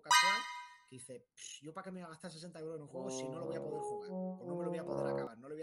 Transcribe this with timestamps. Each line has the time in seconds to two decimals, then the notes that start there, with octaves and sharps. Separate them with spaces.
0.11 B5 D#6 G6 A#6 C7
2.92 C3
3.36 C#2
3.70 G#4
4.08 F#3
4.42 F3
4.86 C#2